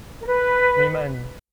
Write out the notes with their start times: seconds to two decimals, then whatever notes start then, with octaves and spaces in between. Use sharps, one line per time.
0.22 A#4
0.27 B4